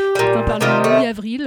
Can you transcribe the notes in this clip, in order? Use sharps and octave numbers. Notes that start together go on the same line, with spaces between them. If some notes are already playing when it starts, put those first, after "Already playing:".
Already playing: G4
A#2 G3
C3 D#3 G3 F4
A3